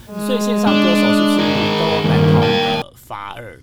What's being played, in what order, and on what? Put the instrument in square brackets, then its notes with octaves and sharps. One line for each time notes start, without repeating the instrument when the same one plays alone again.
[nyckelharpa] G#3
[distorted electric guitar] D4
G#4 A#4
[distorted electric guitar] G2 D#3 [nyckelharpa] A#3
[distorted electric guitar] G5 A5